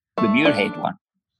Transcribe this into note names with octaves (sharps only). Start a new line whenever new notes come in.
A3
D4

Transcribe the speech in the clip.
the Muirhead one,